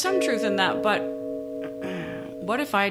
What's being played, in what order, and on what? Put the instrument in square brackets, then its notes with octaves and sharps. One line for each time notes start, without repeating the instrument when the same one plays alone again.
[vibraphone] C#4 A4 B4 D#5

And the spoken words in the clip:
some truth in that, but what if I